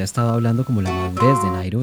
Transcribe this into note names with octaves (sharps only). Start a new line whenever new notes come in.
E6
A3 F#4
F#3 A#3 C6 E6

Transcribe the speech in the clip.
ha estado hablando como la madurez de Nairo,